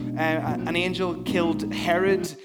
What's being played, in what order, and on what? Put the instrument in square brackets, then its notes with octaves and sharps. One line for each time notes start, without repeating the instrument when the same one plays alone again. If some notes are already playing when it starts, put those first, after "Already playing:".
Already playing: [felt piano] B1 B2 G#3 D4
A#1 A#2 F#3 B3 D#4
A#1 A#2 G#3 B3 D#4
F3 G#3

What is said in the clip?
uh, an angel killed Herod